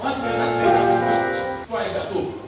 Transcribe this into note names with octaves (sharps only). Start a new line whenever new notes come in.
A#2 A4 F5
F4 G4
C4 A#4 B4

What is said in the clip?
On dire, mais quand tu fais gâteau, il faut faire gâteau.